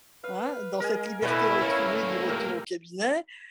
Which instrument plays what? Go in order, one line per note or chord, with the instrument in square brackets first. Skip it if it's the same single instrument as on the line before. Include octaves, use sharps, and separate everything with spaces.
[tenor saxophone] B4 [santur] F5
[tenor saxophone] G#3 [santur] A#4 G#5
[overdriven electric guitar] B2 [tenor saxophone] A3 [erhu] E4 [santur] A#4 B4 D5
[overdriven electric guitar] A3 A#3 [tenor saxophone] C#4
[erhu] E4
[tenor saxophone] A#2 [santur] G4 A#4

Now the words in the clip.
Hein, dans cette liberté retrouvée du retour au cabinet,